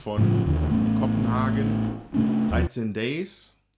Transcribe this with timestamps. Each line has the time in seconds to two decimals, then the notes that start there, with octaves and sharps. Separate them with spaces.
0.18 A2 C#3 E3 F3
0.46 D#2 A#2 D3
0.70 A1 A3 B3 C#4
2.14 C3 A3 C#4 D4
2.50 D#2 F3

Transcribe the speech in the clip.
von Sachen wie Kopenhagen, 13 Days,